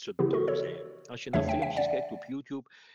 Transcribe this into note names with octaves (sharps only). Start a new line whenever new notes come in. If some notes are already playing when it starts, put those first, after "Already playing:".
C#3 E3 B3 E4 G4
F#4 A4
A4 C#5
E2 C#3 E3 A3 D4 C#5 E5
E5 G5
E5 G5
D5 F#5